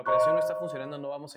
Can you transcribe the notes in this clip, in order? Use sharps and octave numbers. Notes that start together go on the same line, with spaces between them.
C5 D#5 A#5 C#6 F#6